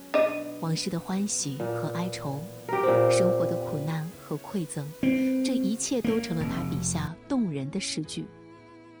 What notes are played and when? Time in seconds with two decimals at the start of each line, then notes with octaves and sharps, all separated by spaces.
0.14 D4 D#5
1.60 A#2
2.69 G4 A#4
2.83 A#2 C4
5.03 C4
6.04 A#3
6.40 F1